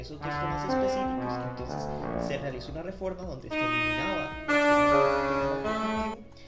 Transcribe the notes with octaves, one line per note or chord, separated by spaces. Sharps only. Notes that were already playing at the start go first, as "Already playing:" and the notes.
D3
C4
B2
D2
A#1
D#4
D4
C#3
A3